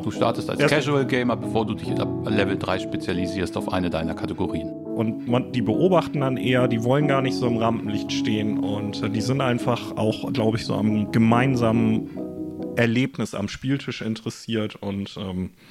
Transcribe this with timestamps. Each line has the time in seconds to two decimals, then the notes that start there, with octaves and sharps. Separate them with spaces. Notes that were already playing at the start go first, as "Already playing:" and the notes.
Already playing: D#3
0.13 G#3 B3 D#4
0.35 D#3
0.56 G#3 B3 D#4
0.78 B2
0.99 G#3 D#4
1.21 B2
1.42 G#3 D#4
1.64 E2
1.85 B2 F#3 C#4 E4
2.07 E2
2.27 B2 F#3 C#4 E4
2.49 D#3
2.70 A3 E4
2.93 D#3
3.13 A3 E4
3.35 A2
3.57 G#3 D#4
3.78 A2
4.00 G#3 D#4
4.21 D#3
4.43 A3 E4
4.64 D#3
4.85 A3 E4
5.07 C#3
5.28 F#3 B3 D#4
5.50 C#3
5.72 F#3 B3 D#4
5.93 C#3
6.14 F#3 C#4 E4
6.36 C#3
6.57 F#3 C#4 E4
6.78 C#3
7.00 F#3 C#4 E4
7.21 C#3
7.43 F#3 C#4 E4
7.65 C#3
7.86 G#3 C#4 E4
8.07 C#3
8.29 G#3 C#4 E4
8.50 C#3
8.72 G#3 B3
8.94 C#3
9.14 G#3 B3
9.36 A2
9.58 G#3 D#4
9.79 A2
10.00 G#3 D#4
10.22 C#3
10.44 G#3 D#4
10.65 C#3
10.86 G#3 D#4
11.08 E2
11.29 C#3 F#3 A3
11.51 E2
11.72 C#3 F#3 A3
11.94 D#3
12.15 F#3 B3 D#4
12.37 D#3
12.59 F#3 B3 D#4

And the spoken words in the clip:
Du startest als Erst Casual Gamer, bevor du dich ab Level 3 spezialisierst auf eine deiner Kategorien. Und man, die beobachten dann eher, die wollen gar nicht so im Rampenlicht stehen und äh, die sind einfach auch, glaube ich, so am gemeinsamen Erlebnis am Spieltisch interessiert und ähm,